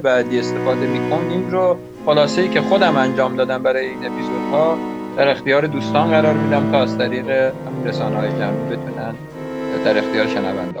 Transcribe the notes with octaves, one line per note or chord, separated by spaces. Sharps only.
B2 F#3 B3 D#4
A3 C4 F4 G#4
G3 B3 D#4 F#4 A4
A2 E3 G3
D3 F3 A3 C4
C4 E4 A4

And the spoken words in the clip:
بعدی استفاده می‌کنیم رو خلاصه ای که خودم انجام دادم برای این اپیزودها در اختیار دوستان قرار میدم تا از طریق همین رسانه های جمعی بتونن در اختیار شنونده